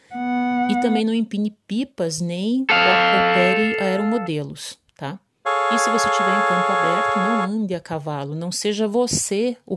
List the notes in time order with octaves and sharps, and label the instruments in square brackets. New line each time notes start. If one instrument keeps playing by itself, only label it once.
[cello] B3 F#5
[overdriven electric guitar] A4 F5
[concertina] G#4 A4 C#5 F5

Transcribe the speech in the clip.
E também não empine pipas nem opere aeromodelos, tá? E se você estiver em campo aberto, não ande a cavalo, não seja você o